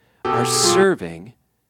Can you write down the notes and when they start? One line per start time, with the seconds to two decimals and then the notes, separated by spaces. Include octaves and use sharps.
0.25 B2 G4 A4
0.54 G#4
0.63 G3 F4 G4